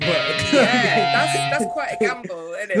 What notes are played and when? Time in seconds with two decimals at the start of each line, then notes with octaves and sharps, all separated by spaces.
0.02 C#3 D#5
0.88 F5 F#5 A5